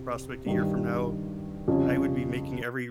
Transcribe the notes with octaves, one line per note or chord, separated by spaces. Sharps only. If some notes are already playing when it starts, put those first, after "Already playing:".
Already playing: C3
G2 D#3 G3
F2 C#3 G3 C#4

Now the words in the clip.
prospect a year from now. I would be making every